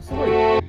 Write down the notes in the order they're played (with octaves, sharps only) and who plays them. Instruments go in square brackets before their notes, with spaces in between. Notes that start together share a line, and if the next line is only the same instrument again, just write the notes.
[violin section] A3 C4 F#4 A4